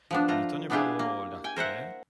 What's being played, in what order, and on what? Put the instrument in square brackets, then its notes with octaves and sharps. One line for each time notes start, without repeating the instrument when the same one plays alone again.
[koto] F3 B3 D4
A3 F4 A#5
B3 D4 E4 F4 G4 G#4
A#3
G5 G#5
A#4 C5 E5 F#5